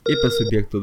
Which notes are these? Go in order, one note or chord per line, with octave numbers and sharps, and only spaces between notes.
A#4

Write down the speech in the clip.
e pe subiectul